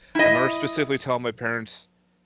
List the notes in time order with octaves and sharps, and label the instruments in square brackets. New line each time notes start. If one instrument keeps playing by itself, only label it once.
[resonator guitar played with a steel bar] E4 D#5